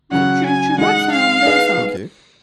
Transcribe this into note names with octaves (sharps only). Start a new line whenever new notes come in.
C#3 F#3 C#4 F#5
G#5
G#3 D#4 G#4 D#5 F#5
F5
B3 D#4 G#4 B4 D#5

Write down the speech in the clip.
tu, tu vois que c'est un dessin اوكي